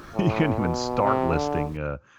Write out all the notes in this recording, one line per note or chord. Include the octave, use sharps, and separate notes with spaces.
A2
B2
C3
D3